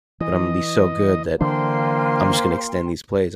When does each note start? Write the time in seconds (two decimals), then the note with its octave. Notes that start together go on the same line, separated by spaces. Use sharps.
0.21 E3 D#5
1.41 D3 E3 A#3 D4 F4 C5 G5 C6